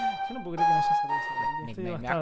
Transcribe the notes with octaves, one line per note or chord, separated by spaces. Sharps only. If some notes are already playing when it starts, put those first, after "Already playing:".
Already playing: G5
G#5
A#5